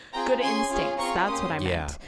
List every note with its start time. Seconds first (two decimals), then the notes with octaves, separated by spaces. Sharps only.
0.13 C4 F4 G#4 G5 A#5
0.41 C#4 G#4 G#5 C6
0.69 C#4 F4 G#4
0.98 C4 F4 G#4 A#5 C#6
1.26 A#3 C#4 G4 C6 D#6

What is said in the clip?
good instincts. That's what I Yeah, meant.